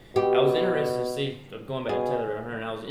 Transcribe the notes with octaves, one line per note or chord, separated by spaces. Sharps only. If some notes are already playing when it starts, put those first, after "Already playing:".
B2 G4
B2 G#4